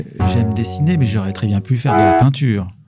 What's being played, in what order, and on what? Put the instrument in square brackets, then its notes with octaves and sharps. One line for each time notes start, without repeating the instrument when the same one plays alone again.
[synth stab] F#2 F#3
[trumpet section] E4 G#4 F#5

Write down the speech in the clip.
j'aime dessiner, mais j'aurais très bien pu faire de la peinture.